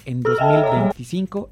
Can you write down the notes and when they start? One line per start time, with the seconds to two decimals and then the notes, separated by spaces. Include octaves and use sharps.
0.25 A4 E6 F6
0.38 D#5 E5 G5 A5
0.63 C#5 A#5
0.77 F#3 G3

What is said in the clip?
en 2025